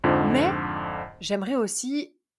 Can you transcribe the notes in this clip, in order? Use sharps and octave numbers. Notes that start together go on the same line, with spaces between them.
F2 G#2 D3 F3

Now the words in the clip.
mais j'aimerais aussi,